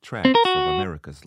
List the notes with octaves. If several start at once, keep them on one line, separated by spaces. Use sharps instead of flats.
C4
A#4
F#4